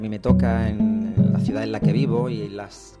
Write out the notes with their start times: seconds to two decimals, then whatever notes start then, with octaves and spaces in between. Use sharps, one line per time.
0.28 E2 A#2 F#3
0.80 A3
1.17 A2 C#3 F#3 G#3
1.48 B3 C#4
1.82 D3 D#3 F3 G#3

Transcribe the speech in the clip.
mí me toca en, la ciudad en la que vivo y los